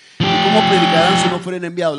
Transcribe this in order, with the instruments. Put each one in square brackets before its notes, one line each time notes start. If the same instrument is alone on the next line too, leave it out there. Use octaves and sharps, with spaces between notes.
[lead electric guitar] F3 G4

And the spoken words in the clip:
¿Y cómo predicarán si no fueren enviados?